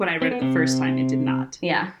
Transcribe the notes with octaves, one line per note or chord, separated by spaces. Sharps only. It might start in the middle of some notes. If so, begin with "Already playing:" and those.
C4
B3
C3 C4